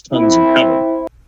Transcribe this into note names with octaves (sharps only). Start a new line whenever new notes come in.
C4 E4